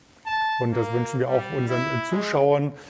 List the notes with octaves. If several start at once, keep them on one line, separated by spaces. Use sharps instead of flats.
A5
A#3
G3
E4
G#3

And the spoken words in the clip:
Und das wünschen wir auch unseren Zuschauern.